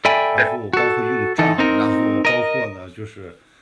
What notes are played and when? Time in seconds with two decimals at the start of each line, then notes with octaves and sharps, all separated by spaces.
0.05 A4 D5 E5 G5 G#5 B5
0.73 F#4 A4
1.39 E3 D#4 A4
1.58 C4 D#4 A#4
2.25 A#4 D#5